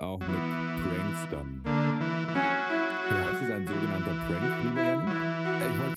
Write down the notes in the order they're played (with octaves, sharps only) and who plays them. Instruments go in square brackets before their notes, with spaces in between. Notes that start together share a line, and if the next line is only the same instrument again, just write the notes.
[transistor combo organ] F#3
[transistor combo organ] E3 [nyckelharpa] B3
[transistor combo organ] D3 [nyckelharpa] A#3
[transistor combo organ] E3
E3
[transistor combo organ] F#3 [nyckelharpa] C#4
[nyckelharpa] E4
F#4
[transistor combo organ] F#3
E3
[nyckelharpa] F#4
E4
[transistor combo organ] F#3
[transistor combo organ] E3 [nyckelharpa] E4
[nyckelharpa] F#4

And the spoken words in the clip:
auch mit Prankstern. Ja. Was ist ein sogenannter Prank, lieber Janni? Ich wollte